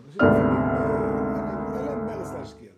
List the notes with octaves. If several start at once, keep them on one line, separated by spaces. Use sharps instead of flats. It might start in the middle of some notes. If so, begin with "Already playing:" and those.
G#1 D2 C3 B3 D5 F6